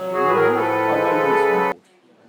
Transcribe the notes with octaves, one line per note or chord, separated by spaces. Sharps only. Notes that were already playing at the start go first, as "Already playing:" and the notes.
Already playing: F#3
F#4 G#4
A2 B4
G#4 A#4
F3 A4 B4
G#3
C#3
F#3